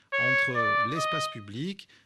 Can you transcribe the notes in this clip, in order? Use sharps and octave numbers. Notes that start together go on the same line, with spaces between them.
C#5
D5
D#5